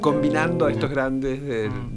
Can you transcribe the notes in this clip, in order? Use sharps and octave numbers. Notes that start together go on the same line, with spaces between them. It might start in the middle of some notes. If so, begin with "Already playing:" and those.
Already playing: G#3 A#3
B2 C5
B2
B2
A2